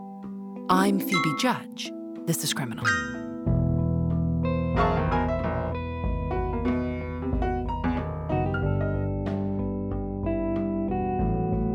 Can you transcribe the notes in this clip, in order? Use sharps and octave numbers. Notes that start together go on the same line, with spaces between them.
C4 C#4 E4
C#6 E6 C7
D#6 F6 G6 A#6
F#2 G#4 F5 A5 C#6
D#2
B2 A#4 G#5
E5
A#1
F#4
A#3
B2
C3
F#4
A#5
E2
D#1
D#4
F6
D#5